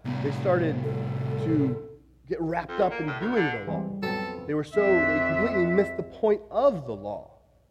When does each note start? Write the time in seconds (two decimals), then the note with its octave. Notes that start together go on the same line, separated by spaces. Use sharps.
0.05 C2 A2 B3
0.84 A4
2.68 F2
2.91 A#3
3.07 A2
3.20 D2
3.36 D3
3.67 E3 G3 G#3 C4
4.03 F2 F#3 B3 A4 G5
4.74 F2 E5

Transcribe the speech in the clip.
they started to get wrapped up in doing the law. They were so, they completely missed the point of the law.